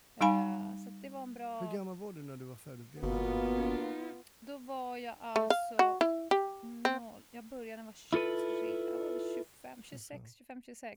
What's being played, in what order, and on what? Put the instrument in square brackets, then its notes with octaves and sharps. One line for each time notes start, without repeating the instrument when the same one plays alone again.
[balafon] G3 D#4 F5 G#5 B5
[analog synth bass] G1 [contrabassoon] B2 [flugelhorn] A#3 [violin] B3 F4
[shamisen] A3
F5
F#4
E4
G4
C4
[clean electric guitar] E4 F4 A4 B4